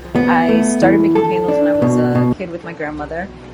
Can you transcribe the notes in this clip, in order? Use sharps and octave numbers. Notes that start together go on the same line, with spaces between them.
B3
A3
E3
A4
D4
B2
B2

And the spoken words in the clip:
I started making candles when I was a kid with my grandmother